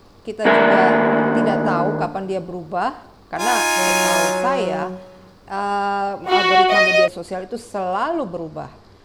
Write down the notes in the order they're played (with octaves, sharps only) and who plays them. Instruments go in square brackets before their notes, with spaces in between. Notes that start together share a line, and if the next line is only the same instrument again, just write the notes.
[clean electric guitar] D#2 A3 A#3 D4 A#4 E5
[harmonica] D#4 F4 G#5
[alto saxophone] F#3
[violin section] F#4
D#5